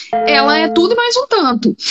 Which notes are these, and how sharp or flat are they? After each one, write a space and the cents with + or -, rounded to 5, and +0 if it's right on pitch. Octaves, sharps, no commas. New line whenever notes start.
A3 -5 A4 +0 F5 +0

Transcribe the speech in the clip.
ela é tudo e mais um tanto.